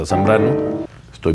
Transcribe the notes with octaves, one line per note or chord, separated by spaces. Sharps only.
G2 D3 G3 G4
A3 A4
G2 D3 D#4 D#5
A2